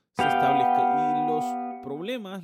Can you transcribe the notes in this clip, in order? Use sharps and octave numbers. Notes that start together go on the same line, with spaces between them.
B3 G4 F5 G5